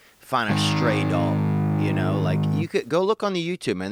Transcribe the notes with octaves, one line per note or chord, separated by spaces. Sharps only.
G#2 D#3